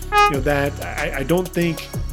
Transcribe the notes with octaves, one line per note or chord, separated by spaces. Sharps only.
G#4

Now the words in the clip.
you know, that I, I don't think